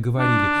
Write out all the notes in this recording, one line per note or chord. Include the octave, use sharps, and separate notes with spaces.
D4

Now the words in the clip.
говорили,